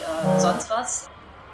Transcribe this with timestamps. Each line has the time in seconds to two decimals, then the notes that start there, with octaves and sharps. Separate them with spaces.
0.21 A#2 D#3 F3 F#3 A#3 D#4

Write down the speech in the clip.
äh, sonst was.